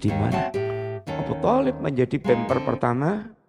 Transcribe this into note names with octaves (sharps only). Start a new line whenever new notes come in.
D#2 D#3
A3 C4 C#4 F#4 F#5 A5
A2 G4
D#2 D#3 C#4 A4
G#3 A#3 D#4
D3 C4 A4